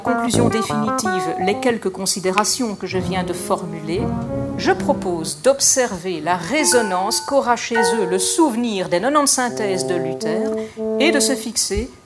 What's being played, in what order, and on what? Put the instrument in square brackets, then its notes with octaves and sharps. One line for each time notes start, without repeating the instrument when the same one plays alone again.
[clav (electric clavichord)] A#3
A1
G4
D3
C4
F#4
F#5
C4
[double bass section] F2 B2 F3 F#3
G#3
A#1 D#2 A#2 C#3 F#3 A#3
F1 B1 G#3 C#4
E3 G3
[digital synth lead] F4 [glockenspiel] A5
[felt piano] F#6
[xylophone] A#4 F#5 A5 A#5 F#6 A#6
[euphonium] C3
A3
A3